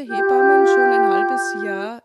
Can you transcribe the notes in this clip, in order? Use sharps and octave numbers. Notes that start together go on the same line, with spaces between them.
F4 G4 G6